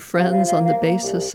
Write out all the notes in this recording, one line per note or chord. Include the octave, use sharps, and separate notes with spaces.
C3 F5
F5
F3
F5
A#3
F5
A#3
C2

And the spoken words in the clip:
friends on the basis